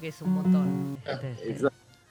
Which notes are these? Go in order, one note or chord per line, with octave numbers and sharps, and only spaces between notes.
F#3
F#3
C#3